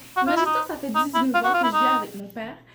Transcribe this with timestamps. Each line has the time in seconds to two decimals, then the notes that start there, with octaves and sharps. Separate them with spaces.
0.17 F#4
0.27 F4
0.37 E4
0.46 D#4
0.96 D#4
1.15 E4
1.34 F4
1.44 F#4
1.54 F4
1.64 E4
1.74 D#4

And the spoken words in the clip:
Imagine-toi, ça fait 19 ans que je vis avec mon père,